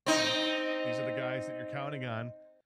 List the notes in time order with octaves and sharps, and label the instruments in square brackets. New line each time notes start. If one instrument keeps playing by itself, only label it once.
[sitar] C4 D#4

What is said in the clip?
You know, these are the guys that you're counting on